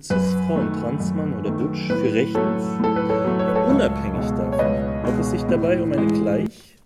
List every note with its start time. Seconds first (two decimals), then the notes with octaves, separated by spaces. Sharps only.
0.10 F#2 B4
0.55 D#3 A3
1.00 F#2
1.45 D#3 A3
1.90 A2 B4
2.35 F#3 A3 A4 C#5
2.80 A2 A4
2.96 B4
3.10 A4 C#5
3.25 F#3 A3
3.39 C#5
3.48 B4
3.55 A4 C#5
3.69 C#2
4.14 B2 G#3
4.52 C#5
4.59 C#2 B4 D#5
5.03 B2 G#3
5.49 A2
5.93 E3 G#3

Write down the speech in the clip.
Cis-Frau und Transmann oder Butch für rechtens, unabhängig davon, ob es sich dabei um eine gleich-